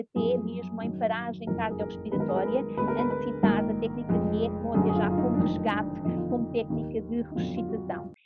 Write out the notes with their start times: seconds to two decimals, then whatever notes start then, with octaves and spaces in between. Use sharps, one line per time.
0.15 F#2 F3 B3 G#4
0.81 F#2 D#3 F#3
1.47 F#1 F2 F3 A#4
1.70 G#4
1.79 A#4
2.12 G#1 G#2 D#3 F#3 B3 B4
2.20 A#4
2.28 G#4
2.36 A#4
2.45 B4
2.77 D2 D3 G#3 B3 B4
2.88 A#4
2.99 B4
3.10 B4
3.43 A#1 G#2 D#3 A#3 A#4
4.09 F1 F2 F3 G#3
4.74 F#1 F#2 D3 G#4
4.82 F#4
4.89 G#4
4.96 F4
5.10 F4
5.18 D#4
5.34 D4
5.39 F1 F2 D#3 D#4
5.72 D4
6.04 F2 D3 F3 B3 D#4
6.17 F4
6.30 D#4
6.70 D#2 D#3 A#3
7.31 D#4
7.35 F2 D3 F#3 B3 F4
7.57 F4
7.68 F#4
7.90 F4